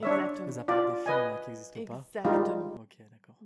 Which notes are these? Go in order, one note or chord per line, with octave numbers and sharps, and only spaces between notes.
D4 C#5 E5
F4 D5
B4 D#5 G#5
G3 G#3 D#4 F4